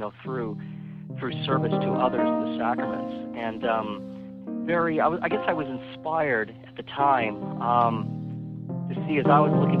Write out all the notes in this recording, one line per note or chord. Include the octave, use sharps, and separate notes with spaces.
D#3 G3
C3
A#2 D#3
D#3 G3
G3 C4
D#4
F4
A#3 D#4
C4 F4
G3 C4
A#3 D#4
C4 F4
D#4 G4
G3 C4
D#3 G3
A#2 D#3
A#2 D#3
C3 F3
D#3 G3
D#3 G3
C3 F3